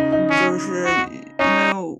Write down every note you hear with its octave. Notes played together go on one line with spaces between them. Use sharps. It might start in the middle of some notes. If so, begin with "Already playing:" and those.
Already playing: C#3 D#4
D#4
C#4
F#4
C#4 D#4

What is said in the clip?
就是因为